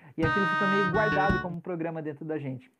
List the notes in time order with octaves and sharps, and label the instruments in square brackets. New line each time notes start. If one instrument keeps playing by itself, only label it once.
[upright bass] D3 [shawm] D#4
[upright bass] D#3 [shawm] F#4
[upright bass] D3
[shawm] F#4
[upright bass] D3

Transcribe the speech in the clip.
E aquilo fica meio guardado como um programa dentro da gente.